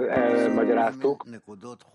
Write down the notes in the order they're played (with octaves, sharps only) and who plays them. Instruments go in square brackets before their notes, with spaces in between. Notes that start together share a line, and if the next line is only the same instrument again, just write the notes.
[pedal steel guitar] C4 D#4 G4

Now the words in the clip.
elmagyaráztuk,